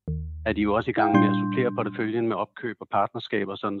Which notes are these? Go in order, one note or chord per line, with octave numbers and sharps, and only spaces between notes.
D#2
E4 F5 G5
A#2 G3 D4 C6 G6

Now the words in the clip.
er de jo også i gang med at supplere porteføljen med opkøb og partnerskaber, sådan